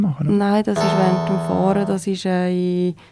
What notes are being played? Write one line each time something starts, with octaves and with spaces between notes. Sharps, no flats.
E2 A4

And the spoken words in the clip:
machen. Oder? nein, das ist während dem Fahren, das ist äh, in